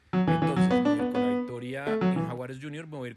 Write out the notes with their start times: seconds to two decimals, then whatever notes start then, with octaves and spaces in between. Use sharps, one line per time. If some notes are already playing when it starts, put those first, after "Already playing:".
0.13 F#3
0.27 E3
0.42 E3
0.56 F#3
0.71 B3
0.85 D4
0.99 B3
1.15 B3
1.87 A3
2.01 F#3
2.16 E3